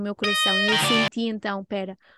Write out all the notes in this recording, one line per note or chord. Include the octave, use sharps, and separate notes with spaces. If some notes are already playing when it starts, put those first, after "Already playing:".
D#5
A#4 G5
D2 D5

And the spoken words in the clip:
meu coração e eu senti então, pera,